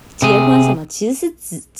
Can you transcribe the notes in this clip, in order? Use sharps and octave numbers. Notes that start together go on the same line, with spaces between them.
C3 G#4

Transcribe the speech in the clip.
结婚什么，其实是只